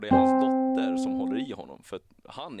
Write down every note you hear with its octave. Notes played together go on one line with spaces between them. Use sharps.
C4 C5 G#5